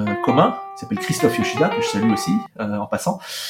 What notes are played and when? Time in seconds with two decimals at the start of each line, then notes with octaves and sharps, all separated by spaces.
0.07 F4
0.29 G4
0.97 F#4
1.19 F4
1.42 F#4
1.57 G#4
1.71 A#4
1.87 A4
2.02 F#4
2.09 G4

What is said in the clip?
commun, qui s'appelle Christophe Yoshida, que je salue aussi, en passant.